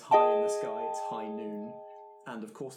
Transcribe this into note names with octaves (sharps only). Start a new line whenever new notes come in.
G#4 D#5 G5 A5